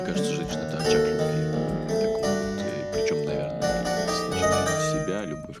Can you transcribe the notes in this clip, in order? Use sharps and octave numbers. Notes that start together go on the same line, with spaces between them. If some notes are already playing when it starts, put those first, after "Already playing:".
Already playing: F#3
D3
D#2
G4
D#2 F#4 A4
D#3
A#1
A3
G2 D4 F#4
G2
A3
A1
A#1 D4 F#4
D4 F#4
A3
D#4 G4
F#2 F#5
D#5
D5 F#5
D#3 D#5 G5